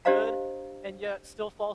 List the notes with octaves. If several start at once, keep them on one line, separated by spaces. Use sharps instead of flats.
D4 G4 C5 D#5 F5 A#5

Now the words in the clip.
good and yet still fall